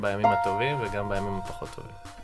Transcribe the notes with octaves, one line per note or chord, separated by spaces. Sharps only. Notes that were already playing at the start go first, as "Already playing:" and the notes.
F5 A#5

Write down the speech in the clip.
בימים הטובים וגם בימים הפחות טובים.